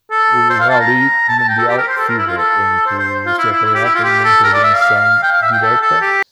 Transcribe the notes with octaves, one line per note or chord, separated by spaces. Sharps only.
A4
C5
F5
A5
A#5
A5
A5
G5
A4
G4
A#4
C5
A4
A#4
E4
F4
A4
C5
C5
F4
E4
E4
E4
G4
E4
F4
G4
A4
A#4
D5
E5
F5
G5
F5
E5
G5
A4
A4
G4